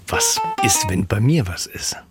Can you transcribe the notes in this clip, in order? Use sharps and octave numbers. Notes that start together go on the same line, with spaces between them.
A#4
A4
G4
D#4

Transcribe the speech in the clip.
Was ist, wenn bei mir was ist?